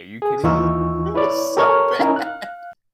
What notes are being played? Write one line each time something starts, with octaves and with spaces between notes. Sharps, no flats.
G#4
D#2 E3 D#4 F4 C#6 E6
E4 B4 C#5 D5
G4 A4 A#4 C#5 C#6 F6
C#4 D#4 E4 A#4 C#5 G#5
F5 F#6